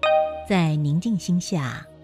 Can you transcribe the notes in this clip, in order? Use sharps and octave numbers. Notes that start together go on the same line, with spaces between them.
D#5 G5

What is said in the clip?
在宁静心下